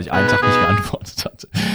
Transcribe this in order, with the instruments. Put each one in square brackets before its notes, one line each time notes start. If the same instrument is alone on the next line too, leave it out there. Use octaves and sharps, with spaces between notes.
[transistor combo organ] B2 B3 D#4 G#4 [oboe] B4
[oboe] B4
[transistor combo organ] B2 B3 D#4 B4 [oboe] G#4